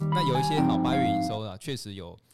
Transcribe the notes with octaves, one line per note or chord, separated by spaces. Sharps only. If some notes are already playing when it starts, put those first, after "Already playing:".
Already playing: D#2 D#3 G3
B5
G#5
G2 F3 C4 D#4 G5
F5